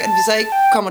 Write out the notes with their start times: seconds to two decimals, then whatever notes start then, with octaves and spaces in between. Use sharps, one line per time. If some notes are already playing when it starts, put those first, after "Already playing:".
Already playing: A5
0.52 G5